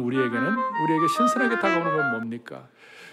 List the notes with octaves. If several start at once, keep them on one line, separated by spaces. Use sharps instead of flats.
D4
C4
C5
A#5
D6
D#5
G4
F4
E4
C#5
F5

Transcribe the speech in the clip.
우리에게는 우리에게 신선하게 다가오는 건 뭡니까?